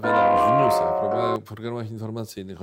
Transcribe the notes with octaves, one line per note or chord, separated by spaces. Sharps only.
B3 D#4 F4
G#4 C5 D#5 C#6
D#5 G#5 D6
F#3
C4 F#4 C#5